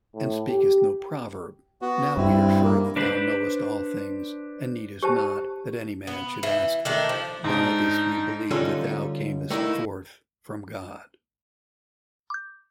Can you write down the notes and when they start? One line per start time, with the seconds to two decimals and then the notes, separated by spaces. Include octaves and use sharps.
0.15 A2
0.48 G4
1.82 B3 F#4
2.17 G2 C4 E4
2.63 A#3
2.96 D4 B4 C5 B5
5.03 G4 C5 A5
6.07 B3
6.43 E3
6.85 D#3 A3 D4
7.09 F3
7.44 G#2 D4 D#4
8.51 D3 G3 C#4 D#4 F4 A4
9.50 A3 A#3 D#4 E4